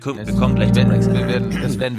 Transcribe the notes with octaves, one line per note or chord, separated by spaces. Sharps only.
A#1 G3